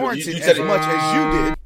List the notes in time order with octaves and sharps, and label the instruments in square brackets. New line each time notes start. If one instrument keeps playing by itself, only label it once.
[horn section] D#3